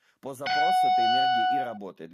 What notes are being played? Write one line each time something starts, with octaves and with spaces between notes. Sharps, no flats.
F#5